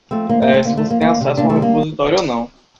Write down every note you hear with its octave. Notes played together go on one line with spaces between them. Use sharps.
F3 A3 C4
D2 A#3
A#3
C3
A3 C4
D2 A#3
A3
F3
A#3
D2 A#3
C3
D2 A#3 D4
A3 C4
G3
A#3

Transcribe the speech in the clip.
É, se você tem acesso ao repositório ou não.